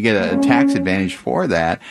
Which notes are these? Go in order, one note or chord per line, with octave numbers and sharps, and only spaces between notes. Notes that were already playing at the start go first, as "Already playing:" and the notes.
A#3
G#3
C#4